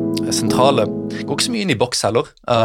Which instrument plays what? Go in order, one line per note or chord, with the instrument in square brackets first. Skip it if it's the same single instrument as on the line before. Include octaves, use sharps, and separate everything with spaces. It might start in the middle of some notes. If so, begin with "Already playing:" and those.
Already playing: [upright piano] A2 E3 G#3 B3 E4 B4
A2 E3 G#3 B3 E4